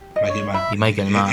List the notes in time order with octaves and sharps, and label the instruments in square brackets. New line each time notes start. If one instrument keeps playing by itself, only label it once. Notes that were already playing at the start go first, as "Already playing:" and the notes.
Already playing: [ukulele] G4
D#5
[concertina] C#5
[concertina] E5 [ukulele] B5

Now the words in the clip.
Michael Mann. Y Michael eh, Mann.